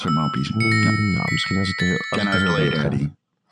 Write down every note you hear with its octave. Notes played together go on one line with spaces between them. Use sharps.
E6
C#7
A#6
B6
A6
F6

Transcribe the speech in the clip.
Zeg maar op easy. Ja. Mm, Nou, misschien als ik te veel... als Can I veel play?